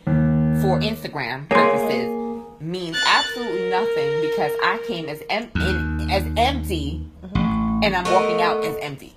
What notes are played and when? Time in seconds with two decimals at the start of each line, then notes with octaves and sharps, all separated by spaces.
0.07 D#2
1.51 A#3 G#4 C#5 C6
2.93 F#6 A6
3.29 A#4
5.55 D#2
7.35 A1
8.05 A3 B3 A#4 D#5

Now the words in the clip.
for Instagram purposes mm-hmm. means absolutely nothing because I came as em- in as empty mm-hmm. and I'm walking out as empty.